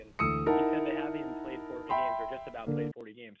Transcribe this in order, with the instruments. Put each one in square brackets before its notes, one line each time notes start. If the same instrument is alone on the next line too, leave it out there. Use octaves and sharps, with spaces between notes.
[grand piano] D2 E3 D#6 E6 C#7
D#4 E4 A#4 F#5 A5
E5 G5 B5 C6
D3 A#3